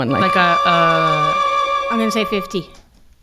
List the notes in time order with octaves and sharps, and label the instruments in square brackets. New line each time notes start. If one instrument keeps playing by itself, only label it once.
[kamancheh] C#5 D6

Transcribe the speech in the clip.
And like, like a uh, I'm gonna say fifty.